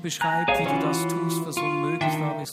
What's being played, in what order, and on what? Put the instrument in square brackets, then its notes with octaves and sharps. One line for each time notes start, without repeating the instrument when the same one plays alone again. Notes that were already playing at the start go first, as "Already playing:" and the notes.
[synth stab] G#5 A#5 [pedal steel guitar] F#6
[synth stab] B1 [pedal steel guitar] G#4 C#5 F5
[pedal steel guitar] E3 F4 F#4 [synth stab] C#4
[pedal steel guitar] F4 [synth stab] F5 C#6
[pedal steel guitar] D#3 [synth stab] D4 E5 G5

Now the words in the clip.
beschreibt, wie du das tust, was unmöglich war bis